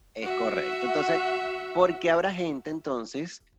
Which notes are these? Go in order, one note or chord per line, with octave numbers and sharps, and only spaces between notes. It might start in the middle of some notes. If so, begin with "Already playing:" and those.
F#4 E5